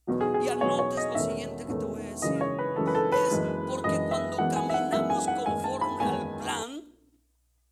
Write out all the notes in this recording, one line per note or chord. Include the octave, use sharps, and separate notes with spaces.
E2 B2 F#3
G#4
G#4
E2 B2 F#3 C#5
C#5
D#5
E1 E2 D#3 A3 C#4 E5
E1 E2 D#3 A3 C#4
F#2 C#3 E3 G#3 C#4 D#5
C#5
B4
F#2 C#3 E3 G#3 C#4 A4
B4
A4
B4
F#1 F#2 E3 G#3
F#1 F#2 E3 G#3 D#5
E5
F#2 E3 G#3 B3 F#5
G#5
E5
F#5
F#2 E3 G#3 B3 E5
G#5
F#5
F#1 E2 D#3 G#3 G#5
A5
B5
F#1 E2 D#3 G#3 G#5